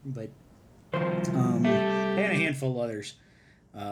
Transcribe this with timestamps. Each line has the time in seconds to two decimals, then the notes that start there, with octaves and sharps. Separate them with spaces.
0.94 C2 D#3 F3 C5
1.64 G4 A4 E5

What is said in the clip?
But um, and a handful of others,